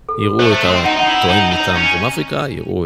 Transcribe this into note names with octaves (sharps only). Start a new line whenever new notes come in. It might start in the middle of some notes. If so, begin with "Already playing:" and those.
A4
F#4
A3 C5
A3 A5
C4
C6
D#4 F#5
D#4 F#5
E4
F#5
D#4 G#5
E4
D#4
C#5
C#4 D#5